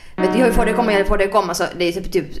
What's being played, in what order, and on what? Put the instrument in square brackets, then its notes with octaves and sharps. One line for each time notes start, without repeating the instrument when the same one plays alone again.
[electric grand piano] F#3 D#4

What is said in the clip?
vet du, jag får det komma, jag får det komma, så det är typ, typ